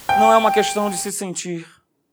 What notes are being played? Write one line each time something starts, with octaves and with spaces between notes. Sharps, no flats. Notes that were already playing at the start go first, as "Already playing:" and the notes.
G5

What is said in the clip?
Não é uma questão de se sentir.